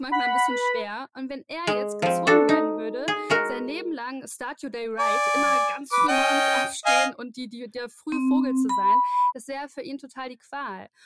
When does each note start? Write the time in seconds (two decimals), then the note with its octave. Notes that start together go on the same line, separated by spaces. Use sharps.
0.12 F#5 B5
0.49 B4
1.67 G#3
2.02 F3 C4
2.27 D4 F#4 A4
2.49 D#4
3.08 G#4
3.30 G#3 F#4 A#4
4.99 D5 G#5
5.92 B4 D6
6.08 C#4 D#5 G5
6.86 D#5 F5 G#5
8.12 C4
8.69 B5